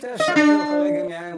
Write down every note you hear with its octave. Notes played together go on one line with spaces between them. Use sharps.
D#5
F4
D4